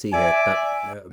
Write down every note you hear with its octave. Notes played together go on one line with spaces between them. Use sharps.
D5 E5 G#5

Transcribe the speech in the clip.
siihen, että